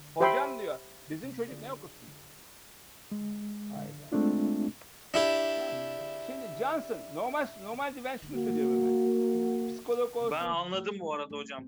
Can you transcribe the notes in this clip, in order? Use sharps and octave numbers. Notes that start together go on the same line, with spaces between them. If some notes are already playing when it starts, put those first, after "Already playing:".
G4 C5 E5 G5 B5 C6
G#3
G#3 A3 C4 D4 F4
D4 E4 G4
A#3 F#4